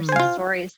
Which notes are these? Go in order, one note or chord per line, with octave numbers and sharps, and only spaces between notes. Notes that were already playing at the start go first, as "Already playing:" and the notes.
F4 C5 F5 G#5